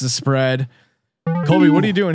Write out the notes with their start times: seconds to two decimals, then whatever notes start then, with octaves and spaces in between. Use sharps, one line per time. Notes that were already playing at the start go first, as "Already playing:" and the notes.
1.27 E3
1.35 F3
1.43 D3
1.52 D#4
1.60 D4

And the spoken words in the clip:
the spread. Colby, what are you doing